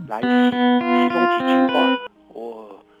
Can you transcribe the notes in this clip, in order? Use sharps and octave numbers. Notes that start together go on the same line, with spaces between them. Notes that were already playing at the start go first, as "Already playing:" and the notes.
B3
B3
F4
F4
C4
B4